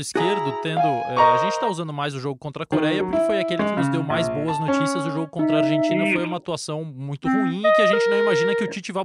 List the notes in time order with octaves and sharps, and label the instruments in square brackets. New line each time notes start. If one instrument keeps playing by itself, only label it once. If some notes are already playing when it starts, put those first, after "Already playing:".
[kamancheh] E4 A#5 [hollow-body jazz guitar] F#4 G#4 E5
[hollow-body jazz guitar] F5 [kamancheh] G#5
[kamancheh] A#4 C5 [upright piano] D#5 A#5 C#6
[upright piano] D#3
F#3
E4
G#3
C#3
A#1
A5
C#4
[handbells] D#4 [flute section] E5
[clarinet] C4
D#5
A#4